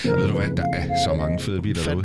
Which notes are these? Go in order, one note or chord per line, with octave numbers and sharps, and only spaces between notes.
F#1 F2 C#3 A#4
B4
F5
F5
C#5
D#5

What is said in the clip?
ved du hvad, der er så mange fede biler derude.